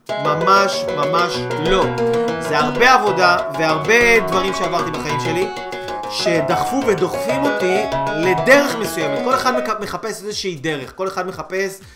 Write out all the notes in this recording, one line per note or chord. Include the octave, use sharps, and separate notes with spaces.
G#3 E5
D#2 B4
D#2 B4
D#2 C#5
D#2 C#5
F#3 B4
F#3 C#5
F#3 B4
B2
F#3 A#4
A#3 B4
B2 A#4
A#3
E3
E3
F#2
B3
F#2 B4
F#2
C#3 B4
F#2 D#5
F#2 E5
F#2 G#5
F#3 C#6
F#3
F#3
F#2
C#4 C#6
F#2
C#6
F#3
B2
B3
B2 B5
F#3 G#5
F#4
F#3
F#3
G#2 G#5
G#2
F#3
D#5
G#2 E5
D#4 F#5
G#2
G#2
G#2
C#4 C#5
C#3 D#5
G#3 B4
G#3 C#5
F#5
C#4 E5
C#3 E5
G#3
C#3 F#5
E3 E5
B3
E3
E3
G#3 C#5
B3
F#4
B3
D#5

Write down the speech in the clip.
ממש, ממש לא. זה הרבה עבודה והרבה דברים שעברתי בחיים שלי, שדחפו ודוחפים אותי לדרך מסוימת. כל אחד מחפש איזושהי דרך, כל אחד מחפש